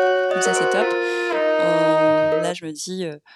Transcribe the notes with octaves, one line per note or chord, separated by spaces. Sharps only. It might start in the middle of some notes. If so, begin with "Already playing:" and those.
Already playing: F#4 C#5
F#4 D#5
A#4
C5
F4 A#4
D#4 A#4
A#4